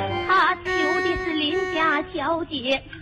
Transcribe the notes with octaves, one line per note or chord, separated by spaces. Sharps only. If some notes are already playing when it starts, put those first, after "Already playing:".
F4
F#4
F#4